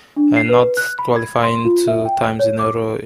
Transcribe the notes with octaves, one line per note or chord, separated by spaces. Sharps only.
D4
C7
B4
F#6
B5
G#6
C6
F4
E5
G5
C#5
D6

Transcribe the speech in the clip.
and not qualifying two times in a row.